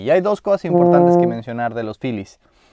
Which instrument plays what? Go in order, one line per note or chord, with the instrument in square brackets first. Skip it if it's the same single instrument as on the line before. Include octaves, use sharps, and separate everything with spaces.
[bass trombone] F3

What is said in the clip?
Y hay dos cosas importantes que mencionar de los Phillies.